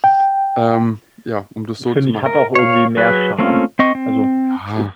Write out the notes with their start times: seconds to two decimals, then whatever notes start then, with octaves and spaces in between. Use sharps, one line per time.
0.04 G5
2.26 A#4
2.55 C#5 F5
2.97 F#3 G#4 B4
3.38 A3 A#3 C4 C#4 F4
3.79 C4 D#5 C#6
3.95 C4